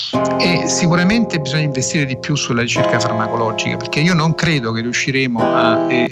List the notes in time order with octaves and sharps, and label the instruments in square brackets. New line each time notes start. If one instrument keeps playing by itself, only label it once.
[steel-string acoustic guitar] F2 C3 F3 G#3
F3 G#3 E4
E2 E3 G#3 E4 G4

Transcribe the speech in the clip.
E sicuramente bisogna investire di più sulla ricerca farmacologica perché io non credo che riusciremo a eh,